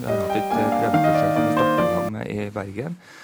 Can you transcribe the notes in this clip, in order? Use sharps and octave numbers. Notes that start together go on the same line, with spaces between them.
G3 D#5
G5
A#3 D4 G#5
F5
D#3 F5
D#5
D5
A#3 D#4 D5
C5
F3 D5